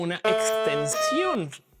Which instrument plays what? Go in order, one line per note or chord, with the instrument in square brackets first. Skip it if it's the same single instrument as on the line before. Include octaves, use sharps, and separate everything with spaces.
[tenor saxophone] A3
[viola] E5
D#5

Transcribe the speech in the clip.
una extensión